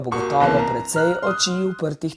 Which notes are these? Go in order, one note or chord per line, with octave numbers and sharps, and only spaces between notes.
D#1 A#3 F#4 C#6
G1 C2 E3 A#3
A#5
A#5 F6 F#6
C6 D#6